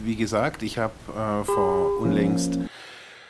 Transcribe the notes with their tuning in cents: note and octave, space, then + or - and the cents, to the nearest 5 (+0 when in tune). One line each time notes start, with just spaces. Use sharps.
G4 +40 B5 +35
F3 +0 A#3 +0 C#4 +0